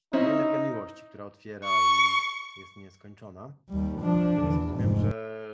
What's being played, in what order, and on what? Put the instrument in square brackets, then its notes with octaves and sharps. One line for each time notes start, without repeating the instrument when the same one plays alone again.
[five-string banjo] C4 C#4 E4 [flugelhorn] D#4
[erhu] C#6
[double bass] D#2 G3
F3 D4
E2
F1 G#2